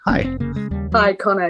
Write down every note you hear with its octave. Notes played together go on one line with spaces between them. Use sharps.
F1 C#4
C4
C#3 A#3
G#3
D#2 G3
F#3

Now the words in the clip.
Hi. Hi, Conner.